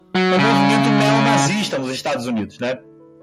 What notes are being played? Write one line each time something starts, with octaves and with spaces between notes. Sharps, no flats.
F#3
C#3